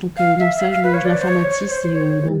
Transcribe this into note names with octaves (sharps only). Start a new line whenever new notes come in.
F5
E5
E5
F5
F5
B4
C#5
D5
C5
C#5
C#5
C5
C#5
C5
C5
C#5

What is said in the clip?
Donc, non, ça, je l'informatise, c'est dans mmh.